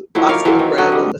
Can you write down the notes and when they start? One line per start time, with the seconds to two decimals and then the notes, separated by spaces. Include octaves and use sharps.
0.15 D#3 F3 F#3 E4
0.28 A#4 C#5 D5 F5
0.45 E3 F#3 C4
0.59 D#3
0.78 D3 F#3 F#4 D#5
0.92 G3